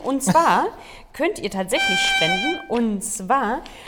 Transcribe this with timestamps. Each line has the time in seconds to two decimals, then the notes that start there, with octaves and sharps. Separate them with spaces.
1.77 G5